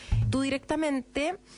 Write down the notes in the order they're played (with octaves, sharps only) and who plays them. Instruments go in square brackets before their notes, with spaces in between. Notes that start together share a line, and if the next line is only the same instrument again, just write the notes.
[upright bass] A2
G#2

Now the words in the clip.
tú directamente.